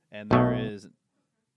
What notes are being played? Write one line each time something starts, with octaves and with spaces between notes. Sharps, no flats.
B1 B2 A3